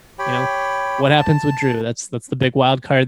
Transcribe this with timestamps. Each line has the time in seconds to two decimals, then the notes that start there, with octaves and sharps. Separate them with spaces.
0.19 G4 C#5 G5 B5
1.16 A5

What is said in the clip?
you know, what happens with Drew? That's that's the big wild card.